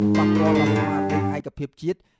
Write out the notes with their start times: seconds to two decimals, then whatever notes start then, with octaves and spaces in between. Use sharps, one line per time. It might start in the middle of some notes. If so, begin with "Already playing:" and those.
Already playing: G#2
0.15 F3
0.35 E3
0.45 D#3
0.55 D3
0.66 A2
0.76 G2
1.10 G2